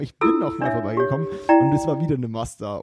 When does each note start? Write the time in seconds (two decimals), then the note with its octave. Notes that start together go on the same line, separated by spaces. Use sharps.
0.21 E4 F4 A4 E6
0.62 D4 C#5 E5
0.97 G4 C#5
1.49 E4 D5 G5 A#5